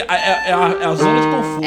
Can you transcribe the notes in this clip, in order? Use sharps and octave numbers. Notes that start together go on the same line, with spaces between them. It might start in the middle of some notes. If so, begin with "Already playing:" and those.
A5
G4
D#3